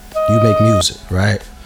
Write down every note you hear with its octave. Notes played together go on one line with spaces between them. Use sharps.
D#5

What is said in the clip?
you make music, right?